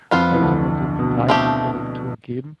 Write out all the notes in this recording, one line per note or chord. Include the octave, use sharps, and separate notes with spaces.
F2 F3 B3 F4 C5
E3
D2 D3
B2
F3 A3 C4 G4